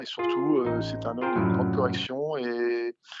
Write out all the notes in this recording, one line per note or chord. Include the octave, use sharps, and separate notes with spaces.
F4 G#4
A1 D#4
F4 G#4 A#4 C5 G5
C2 F#2 A2 F3 F#3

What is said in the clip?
Et surtout, euh, c'est un homme d'une grande correction et,